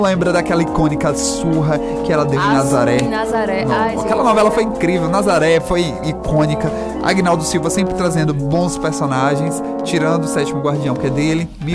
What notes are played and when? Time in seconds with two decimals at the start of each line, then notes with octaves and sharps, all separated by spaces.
0.14 A#2 F#3 C4 D#4
0.89 F#2 D#3 A#3 C#4
1.63 F2 D#3 A#3 C#4
2.37 C2 A#2 A3 C#4
3.12 F#2 D#3 A3
3.87 C2 C3 D#3 A3 D#4
4.62 A#2 F3 C4
5.38 C3 F#3 C4
6.12 C2 A#2 F3 A3
6.87 A2 F#3 C4 D#4
7.62 C#2 C#3 F#3
8.36 A2 A3 C#4
9.12 A#2 F#3 A3 C#4
9.87 D#2 D#3 A#3 C#4
10.62 F2 D#3 A3 C4 D#4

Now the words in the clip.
lembra daquela icônica surra que ela deu em A Nazaré? em Nazaré. Não, Ai, aquela gente, novela é- foi incrível. Nazaré foi icônica. Agnaldo Silva sempre trazendo bons personagens, tirando o sétimo guardião, que é dele. Me